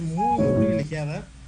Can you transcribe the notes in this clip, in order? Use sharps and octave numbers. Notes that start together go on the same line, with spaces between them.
G#5
D2 G#2 B2 C#5
A2